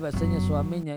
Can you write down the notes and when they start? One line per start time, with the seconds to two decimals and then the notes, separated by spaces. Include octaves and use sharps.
0.13 G1 F#2 F#3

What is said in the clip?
bahasanya suaminya